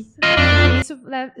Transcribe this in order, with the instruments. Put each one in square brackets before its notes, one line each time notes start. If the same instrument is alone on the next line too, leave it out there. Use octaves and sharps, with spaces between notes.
[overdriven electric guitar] F4 D#5
[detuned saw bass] F2 [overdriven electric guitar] D4